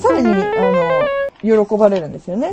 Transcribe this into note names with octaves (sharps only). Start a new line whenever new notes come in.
E4
F4
G4
G#4
A4
B4
C5
B4
C5
D5
C#5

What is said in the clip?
さらに、あの、喜ばれるんですようね。